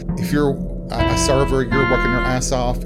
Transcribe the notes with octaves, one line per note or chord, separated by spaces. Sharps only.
F3 F#3
F1 A#1 F3 E4
A#2 A3 F4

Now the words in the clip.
If you're a server, you're working your ass off.